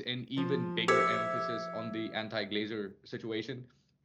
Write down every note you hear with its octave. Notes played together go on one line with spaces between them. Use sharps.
F3
G4 A4 C5 E5 D6 G#6 C#7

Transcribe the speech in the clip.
an even bigger emphasis on the anti-Glazer situation.